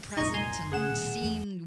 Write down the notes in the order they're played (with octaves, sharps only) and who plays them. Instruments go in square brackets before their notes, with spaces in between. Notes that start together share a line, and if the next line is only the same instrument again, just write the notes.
[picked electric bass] F1 C2 A#2 [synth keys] D#4 D#5 C#6
[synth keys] G#5 A#5 C6
[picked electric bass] F#1
[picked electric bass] C#3 A3 [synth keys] G#4 F#5 E7
[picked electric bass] D#1 B2
E2 G#3 A3